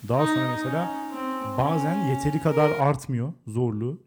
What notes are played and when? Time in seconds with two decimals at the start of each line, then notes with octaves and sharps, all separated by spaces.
0.18 D#4
0.63 C#4
1.11 C4
1.57 C#4
2.50 A#4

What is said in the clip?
Daha sonra mesela bazen yeteri kadar artmıyor zorluğu.